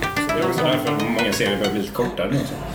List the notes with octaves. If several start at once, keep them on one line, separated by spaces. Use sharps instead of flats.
G4
D4
E4
F#3
B3
A2
D3
D#5
B4
C#5
A#2
F#5